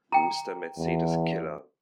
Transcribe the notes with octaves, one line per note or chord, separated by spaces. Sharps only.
G5 A#5
E2